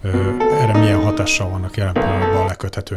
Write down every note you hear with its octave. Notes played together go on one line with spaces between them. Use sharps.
B2
A4
D#4
B1
A4